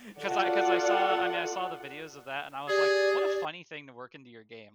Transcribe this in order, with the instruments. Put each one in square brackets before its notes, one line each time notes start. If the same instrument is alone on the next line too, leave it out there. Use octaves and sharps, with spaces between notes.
[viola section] F4 F#4 A4 D5 F#5
[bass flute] G4 [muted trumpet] G#4 [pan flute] D5